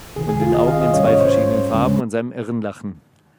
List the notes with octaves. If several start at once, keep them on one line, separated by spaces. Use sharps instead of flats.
C#2 C3 D#3 G#4
G#4
F4
D#5
F5
D#5
G#2 G3 C#4 C#5
C#5
C5
D#2 C#3 G#3 C#4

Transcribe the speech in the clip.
und den Augen in zwei verschiedenen Farben und seinem irren Lachen.